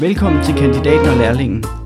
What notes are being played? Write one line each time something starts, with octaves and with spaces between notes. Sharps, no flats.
D#3 C#4 F4
G#4
F3 G#3 C#4 A#4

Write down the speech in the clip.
Velkommen til Kandidaten og Lærlingen.